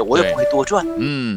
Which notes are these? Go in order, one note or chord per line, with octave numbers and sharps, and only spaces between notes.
D5
D5
E4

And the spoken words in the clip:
我也不会多赚。嗯。